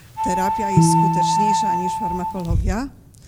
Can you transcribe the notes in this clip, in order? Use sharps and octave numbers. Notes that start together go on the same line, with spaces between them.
A5
E3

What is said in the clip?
terapia jest skuteczniejsza niż farmakologia.